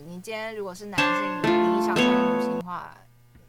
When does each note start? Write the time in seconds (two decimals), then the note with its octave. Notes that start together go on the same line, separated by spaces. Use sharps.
0.98 D4 C5 C#5 A5
1.44 A3 F4
1.96 A3 B3 C#5